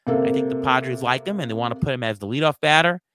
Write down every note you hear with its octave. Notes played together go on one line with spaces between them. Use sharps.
C3 A#3 A4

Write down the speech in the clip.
Mm. I think the Padres like him and they want to put him as the leadoff batter.